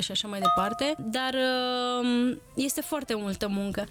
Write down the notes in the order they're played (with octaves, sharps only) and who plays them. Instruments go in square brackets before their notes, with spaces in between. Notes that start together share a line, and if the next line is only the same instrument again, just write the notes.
[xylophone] F5 D#6